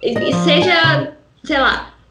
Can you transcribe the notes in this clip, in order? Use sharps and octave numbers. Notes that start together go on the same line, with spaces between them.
D#5
F3
G#5
C#3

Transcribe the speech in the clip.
E seja, sei lá,